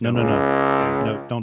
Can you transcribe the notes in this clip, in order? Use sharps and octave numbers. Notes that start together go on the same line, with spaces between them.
C#2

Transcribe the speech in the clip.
No, don't. no, do no. Okay. No, don't